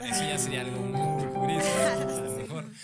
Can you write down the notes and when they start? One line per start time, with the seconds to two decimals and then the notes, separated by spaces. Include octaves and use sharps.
0.11 G3 F#5
0.32 B2
0.52 B2
0.74 G3
0.93 C3 G5
1.15 C3
1.35 G3 G5
1.56 E3 D5
1.67 C5
1.76 G3 E5
1.97 C3
2.18 C3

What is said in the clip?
Eso ya sería algo muy purista, ¿no? A lo mejor.